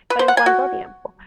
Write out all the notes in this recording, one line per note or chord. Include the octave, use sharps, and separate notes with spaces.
B4
C5
F#5
G#5
F#4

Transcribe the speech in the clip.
¿Pero en cuánto tiempo?